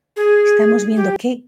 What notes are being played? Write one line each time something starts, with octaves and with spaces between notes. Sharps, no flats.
G#4
G4